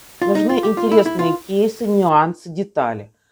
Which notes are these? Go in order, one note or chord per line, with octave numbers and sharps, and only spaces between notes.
F4
D#4
F4
G4
F4
E4
E4
F4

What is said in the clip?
Нужны интересные кейсы, нюансы, детали.